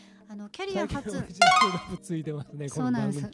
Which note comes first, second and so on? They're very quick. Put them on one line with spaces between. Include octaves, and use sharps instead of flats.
F5 F#5 C#6 D#6 C6